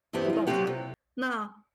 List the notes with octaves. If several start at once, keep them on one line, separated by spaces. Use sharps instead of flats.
E2 G2 E3 B3 C4 G4
D#4 F4
F#3 C4 F4 G4 F#5
C3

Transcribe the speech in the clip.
不动产。那